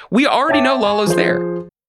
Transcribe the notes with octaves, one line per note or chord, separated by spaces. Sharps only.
C#5 E5 G5 A5 D6 A6
G#5 C#6
F3 G#4 C5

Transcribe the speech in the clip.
We already know Lalo's there.